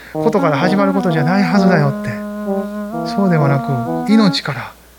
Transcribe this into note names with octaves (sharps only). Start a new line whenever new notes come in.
D#3
C#4
C#4
D#3 B3
C#4
C#4
B3
E3 A#3
B3
G3 A#3
G#3
G3
E3 A#3
E3
E3 B3
C#4